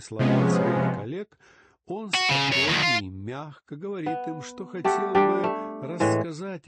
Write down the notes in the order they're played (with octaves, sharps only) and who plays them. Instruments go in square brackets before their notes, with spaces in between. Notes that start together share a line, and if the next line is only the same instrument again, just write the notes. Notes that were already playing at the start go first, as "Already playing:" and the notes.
[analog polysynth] C3 F3 G#3 B3 C#4
[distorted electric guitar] F#4
C#3
F#2 C#5
D2 D#3
F4
[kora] B3
A3 G4 A4 F#5
G3 D4 G4
A3
A2 E3 G#3